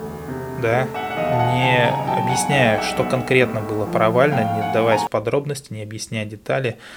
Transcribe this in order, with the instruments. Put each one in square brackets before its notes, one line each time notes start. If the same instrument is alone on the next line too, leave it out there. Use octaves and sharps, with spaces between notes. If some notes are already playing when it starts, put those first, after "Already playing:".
Already playing: [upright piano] E1 D2
C3
A3
E5 F#5
F#5
E2 D#5 F5
A5
F#5 G#5
C#3 G5 A5
G#5 A#5
F#3 G5 A5
F#5 G#5
B1 F#5
G5
E5 F#5
B1
A2
F3
A2 F5 G5
F#5 G#5
A2
G#5 A#5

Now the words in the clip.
да, не объясняя, что конкретно было провально, не вдаваясь в подробности, не объясняя детали,